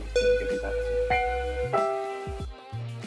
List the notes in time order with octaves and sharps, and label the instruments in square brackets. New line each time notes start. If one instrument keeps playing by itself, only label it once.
[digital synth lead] B4
[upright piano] F#5 C7 D7
G4 E5 E6